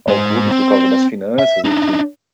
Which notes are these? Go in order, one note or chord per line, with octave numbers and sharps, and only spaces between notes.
G#3 C5
C4
E5
D4 D#4